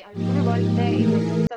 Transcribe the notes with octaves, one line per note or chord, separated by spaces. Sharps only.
G#2 F3 A#3 D#4 G4
A2 E3 A3 G#4 A#4